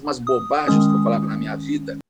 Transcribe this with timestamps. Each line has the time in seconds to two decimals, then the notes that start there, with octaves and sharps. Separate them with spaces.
0.27 D#6
0.68 D#3 G#3 C#4 D#6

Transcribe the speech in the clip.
umas bobagens que eu falava na minha vida,